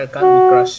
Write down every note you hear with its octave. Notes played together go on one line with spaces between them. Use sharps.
F#4